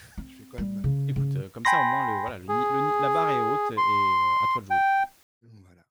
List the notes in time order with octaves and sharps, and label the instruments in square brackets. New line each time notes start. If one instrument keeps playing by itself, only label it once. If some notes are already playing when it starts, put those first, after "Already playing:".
[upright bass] C4
G3
C#3
C#3
[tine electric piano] G5 G#5 B5 C6 A#6
[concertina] G#4
C6
G5